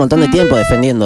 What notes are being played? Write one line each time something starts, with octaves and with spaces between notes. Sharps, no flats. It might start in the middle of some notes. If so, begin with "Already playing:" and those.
C4
B4
E5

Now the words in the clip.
montón de tiempo defendiendo.